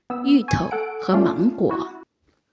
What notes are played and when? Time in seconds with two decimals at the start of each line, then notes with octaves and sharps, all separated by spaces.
0.10 B3 E6
0.48 G#5 C#6
0.71 A4 F#5 D7
1.13 A3 C#4 D4 F4
1.70 E4 F#4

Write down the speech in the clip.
芋头和芒果。